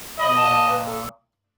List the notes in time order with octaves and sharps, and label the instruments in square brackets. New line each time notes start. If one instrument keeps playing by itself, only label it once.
[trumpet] D#5 [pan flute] B5
[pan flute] A5
A5
B4
A4